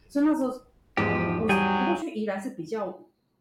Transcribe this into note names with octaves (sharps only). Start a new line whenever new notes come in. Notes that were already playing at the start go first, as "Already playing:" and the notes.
E2 G#2 F3 G4
F#3 G3 G#4 G5 G#5